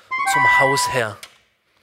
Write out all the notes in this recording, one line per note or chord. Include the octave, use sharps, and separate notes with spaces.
C6
C#6
G5
B5